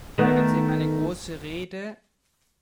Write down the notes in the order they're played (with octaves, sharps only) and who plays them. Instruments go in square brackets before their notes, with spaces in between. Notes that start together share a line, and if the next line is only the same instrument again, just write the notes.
[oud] D#3 A3 B3